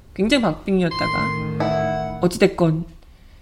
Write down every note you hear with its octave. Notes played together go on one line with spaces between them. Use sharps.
A1 D#3 C6
E4 F#5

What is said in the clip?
굉장히 박빙이었다가 어찌됐건